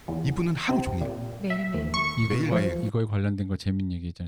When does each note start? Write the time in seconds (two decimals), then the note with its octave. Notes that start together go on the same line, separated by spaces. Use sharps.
0.08 E2
0.69 C3
1.01 A#2
1.50 E5
1.74 D#2
1.94 C#6
2.51 F3